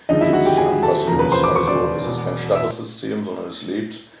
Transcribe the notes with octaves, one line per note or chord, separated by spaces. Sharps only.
D#2 D3 F3 G#3 D#4 D#5
E4 E5
F#4 F#5
G4 G5
G#4 G#5
A4 A5
E1 D#2 C#3 F3 A#4 A#5
B4 B5
C5 C6
D6
C#6
D5 D6
E1 E2 B2
E5 E6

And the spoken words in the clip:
eben sich anpassen muss. Also es ist kein starres System, sondern es lebt